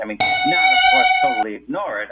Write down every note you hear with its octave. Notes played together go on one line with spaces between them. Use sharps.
F#5